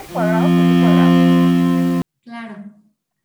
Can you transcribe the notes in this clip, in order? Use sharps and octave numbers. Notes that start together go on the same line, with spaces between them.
F3 C4